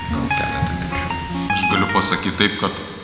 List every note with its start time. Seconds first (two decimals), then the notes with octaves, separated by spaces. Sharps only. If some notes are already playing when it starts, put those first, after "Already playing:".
Already playing: A#5
0.11 A#3 C#4
0.30 C#3 G#5
0.50 A#3 C#4
0.70 F2
0.91 F3 C#4
1.10 F2 A#5
1.30 F3 C#4
1.50 G#2 G#5
1.63 G#5
1.69 F3 A#3 C#4
1.76 F5
1.89 G#2 A#4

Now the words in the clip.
Gal aš galiu pasakyti taip, kad